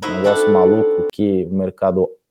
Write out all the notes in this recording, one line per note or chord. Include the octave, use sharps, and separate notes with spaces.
D#4 E4 F#4 C5 D#5 E5
C4 D4 F#4 A4 F#5 A5